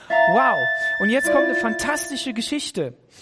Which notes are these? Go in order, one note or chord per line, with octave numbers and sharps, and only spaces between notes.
E5 F5 A#5 A6
E4 F4 D5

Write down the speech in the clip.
Wow. Und jetzt kommt eine fantastische Geschichte.